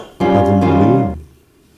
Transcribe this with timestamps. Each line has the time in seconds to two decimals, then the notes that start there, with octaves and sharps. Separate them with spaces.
0.20 G3 C#4 F4
0.61 D#3 G3 C#4 F4